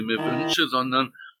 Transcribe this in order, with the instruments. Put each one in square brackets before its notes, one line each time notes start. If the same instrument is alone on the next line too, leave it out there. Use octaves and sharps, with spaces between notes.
[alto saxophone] D#3 [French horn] E4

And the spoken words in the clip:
mir wünsche, sondern